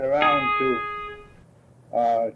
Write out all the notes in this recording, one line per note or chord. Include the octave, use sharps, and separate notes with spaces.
G#4 D#6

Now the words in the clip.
around to uh,